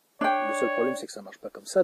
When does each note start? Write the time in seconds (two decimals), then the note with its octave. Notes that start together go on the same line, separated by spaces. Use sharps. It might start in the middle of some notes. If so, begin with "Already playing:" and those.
0.21 D4 C#5 G5